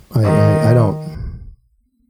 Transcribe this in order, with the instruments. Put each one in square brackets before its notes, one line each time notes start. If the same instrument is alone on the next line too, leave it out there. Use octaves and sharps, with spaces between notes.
[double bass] D#3 [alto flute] D#5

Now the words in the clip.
I, I, I don't.